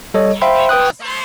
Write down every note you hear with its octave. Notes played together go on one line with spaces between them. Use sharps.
G3 A4 C#5 D#5
C5 E5 F5 G5 B5 C6
B4 G5 D#6 F#6